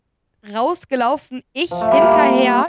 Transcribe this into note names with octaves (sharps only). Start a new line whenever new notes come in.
F3
A3
G3
A#3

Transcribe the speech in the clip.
rausgelaufen, ich hinterher.